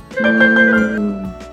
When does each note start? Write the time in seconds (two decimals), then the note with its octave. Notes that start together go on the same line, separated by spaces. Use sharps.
0.16 C5
0.24 D5 G6
0.40 C5 G6
0.56 C5 G6
0.67 B4
0.73 C5 F6